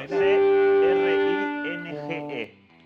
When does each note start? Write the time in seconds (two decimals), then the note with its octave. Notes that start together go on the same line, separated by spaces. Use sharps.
0.11 D4 G4
1.89 D3